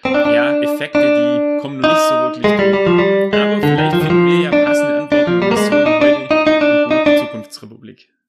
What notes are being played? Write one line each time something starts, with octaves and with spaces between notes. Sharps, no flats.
C4
D4
D4
D4
D#4
G#3
G3
G3
F3
G3
G#3
D3
D#3
F3
D#3
F3
D4
D4
D4
F3
G3
A#3
G#3
D4
D#4
D4
D#4
D#4
D4
D#4
D4